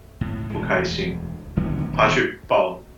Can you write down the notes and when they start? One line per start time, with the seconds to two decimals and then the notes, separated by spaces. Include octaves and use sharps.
0.21 A2
0.50 E1 D2 G#3
1.56 G#1 D3 F#3 B3
1.93 D#1 D#2 B3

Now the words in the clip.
不开心，她去报